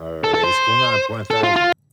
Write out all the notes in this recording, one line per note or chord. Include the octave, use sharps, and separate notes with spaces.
A4
A4
C5
A4
F4
F4